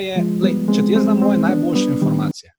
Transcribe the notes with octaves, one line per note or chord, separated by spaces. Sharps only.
F3 G#3
G3 B3
G#3 C4
G#3 C4
G#3 C4
B3 D4
G3 B3
D#3 G3